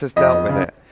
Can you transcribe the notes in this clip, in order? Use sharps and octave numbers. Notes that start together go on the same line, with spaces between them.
F2 D#5
C#3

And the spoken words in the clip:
has dealt with it.